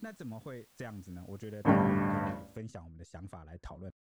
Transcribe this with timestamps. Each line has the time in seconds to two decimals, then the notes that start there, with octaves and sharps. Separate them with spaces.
1.65 A1 D2 G2 G3